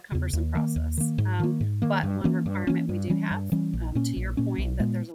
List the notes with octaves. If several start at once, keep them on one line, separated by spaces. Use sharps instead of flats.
E2 C#3
D#2
D#3 A#3
D#2
D#3 A#3
G#2
D#3 A#3
G#2
D#3 A#3
G2
E3 A#3 C#4
G2
E3 A#3 C#4
G2
E3 G3 C#4
G2
E3 G3 C#4
A#1
A#2 A#3 C#4
A#1
A#2 A#3 C#4
B1
A#2 G#3 B3